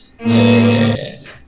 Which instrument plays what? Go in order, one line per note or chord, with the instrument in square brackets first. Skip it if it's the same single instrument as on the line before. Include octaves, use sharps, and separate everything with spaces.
[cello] A2 A#3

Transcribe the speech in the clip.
É,